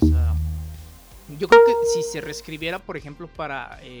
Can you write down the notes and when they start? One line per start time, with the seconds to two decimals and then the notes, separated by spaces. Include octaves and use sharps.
0.02 D#2
1.52 A#4